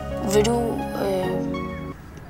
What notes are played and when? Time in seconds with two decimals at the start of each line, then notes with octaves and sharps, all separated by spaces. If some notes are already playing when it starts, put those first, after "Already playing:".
Already playing: C#2 C#3 G#3 C#4 D#5 F#5
0.11 C#5
0.34 C#2 C#3 G#3 C#4 F#5
0.78 G#5
1.23 D#2 D#3 F#3 A#3 C#4 A#5
1.54 C#6